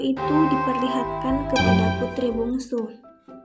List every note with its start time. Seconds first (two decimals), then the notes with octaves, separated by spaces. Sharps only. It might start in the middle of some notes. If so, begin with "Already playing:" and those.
0.17 D#2 G4 C5
0.87 E4
1.56 F#2 C4 G4 G5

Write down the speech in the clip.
itu diperlihatkan kepada putri bungsu.